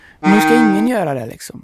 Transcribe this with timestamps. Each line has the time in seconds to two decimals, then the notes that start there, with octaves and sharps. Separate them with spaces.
0.24 D#3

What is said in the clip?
nu ska ingen göra det liksom.